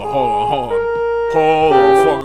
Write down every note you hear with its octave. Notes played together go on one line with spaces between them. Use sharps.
G#4
A#4
C#3 G4
E3